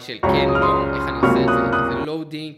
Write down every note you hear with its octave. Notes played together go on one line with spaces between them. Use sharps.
C#2 C#3 F#3 A#5 C#6
D#6
F6
C6 D#6
C#2 C3 F#3 A#3 C#6 F6
D#6 F#6
D#6 F#6